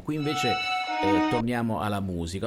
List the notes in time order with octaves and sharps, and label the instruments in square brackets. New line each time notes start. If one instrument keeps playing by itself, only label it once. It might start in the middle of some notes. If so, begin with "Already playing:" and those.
[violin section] F#5 E6
D#4 F#5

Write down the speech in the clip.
Qui invece eh, torniamo alla musica.